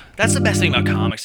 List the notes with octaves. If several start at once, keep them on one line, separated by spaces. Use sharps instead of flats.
G2 D#3 G3 D4 F4
G2 D#3 G3 D4 F4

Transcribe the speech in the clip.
that's the best thing about comics.